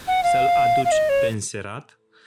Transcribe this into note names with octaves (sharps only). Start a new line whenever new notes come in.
F#5
F5
F5
D#5
C#5